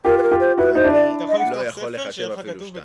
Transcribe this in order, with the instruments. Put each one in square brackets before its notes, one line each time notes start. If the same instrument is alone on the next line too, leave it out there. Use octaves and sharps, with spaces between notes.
[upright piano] F4 G4 [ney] A#4
[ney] B4
A#4
[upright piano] F4 G4
[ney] C5
[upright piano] E4 F#4 [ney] B4
[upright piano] D#4 [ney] C5
[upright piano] D4 E4
[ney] D5
D#5
F#5